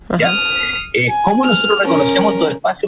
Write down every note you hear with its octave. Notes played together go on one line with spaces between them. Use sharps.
D#6 F6
G#5
F6
C#4 A#4